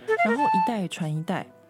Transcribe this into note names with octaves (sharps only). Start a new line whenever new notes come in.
A4
F5
A#4
A5